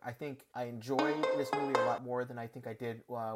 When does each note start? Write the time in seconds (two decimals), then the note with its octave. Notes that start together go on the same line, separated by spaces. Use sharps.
0.99 D#4
1.23 C5
1.53 G#4
1.75 C5